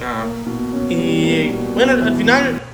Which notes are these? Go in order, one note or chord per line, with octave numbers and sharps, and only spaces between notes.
A#3
B2
C#4
G3
A#3
B2
B3
E3
E3